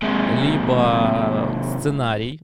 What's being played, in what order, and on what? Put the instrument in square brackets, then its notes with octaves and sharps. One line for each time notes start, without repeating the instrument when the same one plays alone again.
[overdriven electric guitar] G#2 C3